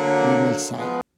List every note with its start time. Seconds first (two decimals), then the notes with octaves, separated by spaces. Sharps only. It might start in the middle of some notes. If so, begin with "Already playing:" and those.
Already playing: D3 F#3 A#3
0.77 F3 G#3 B3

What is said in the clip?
o e-mail sai